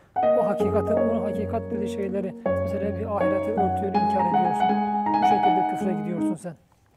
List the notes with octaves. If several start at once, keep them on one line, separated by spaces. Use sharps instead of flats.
F#5
A#3 D#5
F#2 G#4
D#5
A#3 C#5
F#2
A#3
A#3
F#2 C#5
F#2
D#4 C#5
F#2 F#5
G#3 G#5
A#5
G#3 F#5
G#5
F#5
G#3 G#5
D#4 A#5
G#5
F#5
G#5
D#4 F#5
G#3
D#4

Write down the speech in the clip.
O hakikati, onun hakikat dediği şeyleri mesela bir ahireti örtüyor, inkar ediyorsun. Bu şekilde küfre gidiyorsun sen.